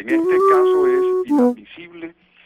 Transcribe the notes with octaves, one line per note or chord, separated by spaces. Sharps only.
E4
F#4
G4
F#4
D4
B3